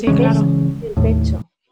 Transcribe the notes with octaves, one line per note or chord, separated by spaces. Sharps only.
C#3 E3 G#3 C#4
D#2 A2